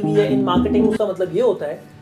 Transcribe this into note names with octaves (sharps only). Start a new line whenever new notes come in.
D#3
C3
E2
A3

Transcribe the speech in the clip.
हुई है इन मार्केटिंग उसका मतलब ये होता है